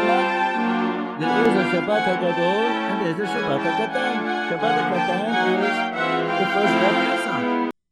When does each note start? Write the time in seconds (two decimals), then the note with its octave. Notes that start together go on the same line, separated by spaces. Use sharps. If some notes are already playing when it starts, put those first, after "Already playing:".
Already playing: G3 C4 F4 G5 A5
0.54 F#3 A#3 D4 F4
1.22 E3 G3 B3 D4 F4 F#5 G#5
1.55 F5 G5
1.89 E3 A3 C4 F#5 G#5
2.23 G5 A5
2.57 A3 C#4 E4
3.24 E3 G#3 C#4 E4 F#5 G#5
3.58 G5 A5
3.92 A3 D4 F4 F#5 G#5
4.26 F#5 G#5
4.59 D3 F3 A#3 F#5 G#5
4.93 G5 A5
5.27 F#3 A#3 D#4 F#5 G#5
5.61 F5 G5
5.95 E3 G#3 C4 F4 E5 F#5
6.28 F5 G5
6.62 F3 A3 C4 E4
7.29 G#3 B3 E4